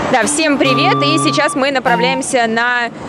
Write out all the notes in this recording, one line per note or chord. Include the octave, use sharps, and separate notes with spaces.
D4
C#3 D6
F3 A#5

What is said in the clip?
Да, всем привет! И сейчас мы направляемся на